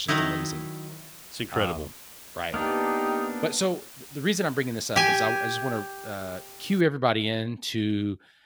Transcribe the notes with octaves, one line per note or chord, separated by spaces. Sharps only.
D#3 F#3 D#4 E4
A#3 B3 D4 D#4 G4
G4 G#5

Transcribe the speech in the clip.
just amazing. It's incredible. Um, right. But so the reason I'm bringing this up is I, I just want to uh, cue everybody in to